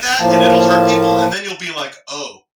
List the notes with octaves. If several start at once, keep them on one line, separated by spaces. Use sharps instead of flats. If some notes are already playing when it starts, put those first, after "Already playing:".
A2 F3 A#3 A5